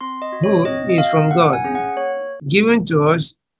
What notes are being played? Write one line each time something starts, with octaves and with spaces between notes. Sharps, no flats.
C4 C6
D#5
F#4
C#5
C4 D#5
D#5
F#4 F5
A#3 F#5
G#5
C#4 G#4
F#5
A#3 C#5